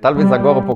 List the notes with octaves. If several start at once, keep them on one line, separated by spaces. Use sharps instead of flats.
G3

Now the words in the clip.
Talvez agora, por